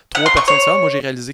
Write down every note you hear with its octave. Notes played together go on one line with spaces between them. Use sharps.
F#5
C6
C#6
C#5